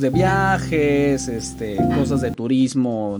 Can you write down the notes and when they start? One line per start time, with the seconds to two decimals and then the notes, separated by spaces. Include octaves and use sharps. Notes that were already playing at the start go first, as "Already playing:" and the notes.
0.13 C2 C3 F3 G5
1.78 F2 D3 F3 A#3 F5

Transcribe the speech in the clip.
de viajes, este, cosas de turismo